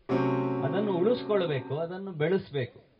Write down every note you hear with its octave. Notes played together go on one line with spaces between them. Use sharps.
C3 F#3 A3 C4 C#4